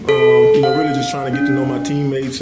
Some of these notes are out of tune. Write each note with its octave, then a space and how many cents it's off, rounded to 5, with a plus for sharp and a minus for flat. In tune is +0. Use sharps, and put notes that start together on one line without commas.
A4 -20
F5 +25
D4 -35